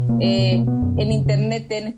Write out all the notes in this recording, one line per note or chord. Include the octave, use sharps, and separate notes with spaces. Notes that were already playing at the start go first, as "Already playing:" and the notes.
Already playing: B2
A#3
A#3
B2
A#3
B3
F#2
C#3
C#3
C#3